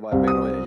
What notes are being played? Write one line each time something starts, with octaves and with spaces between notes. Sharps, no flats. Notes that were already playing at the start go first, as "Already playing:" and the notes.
C2 C3 G3 C4 F5
D#6